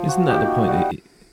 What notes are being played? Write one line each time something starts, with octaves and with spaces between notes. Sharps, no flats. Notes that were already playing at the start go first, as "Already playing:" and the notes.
Already playing: F3
F#4
A#3 D#4 G4
F#4
G3 F#4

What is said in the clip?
Isn't that the point? That